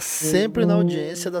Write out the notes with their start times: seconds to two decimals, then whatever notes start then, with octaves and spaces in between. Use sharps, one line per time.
0.22 D#3
0.55 F3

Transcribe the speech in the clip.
sempre na audiência da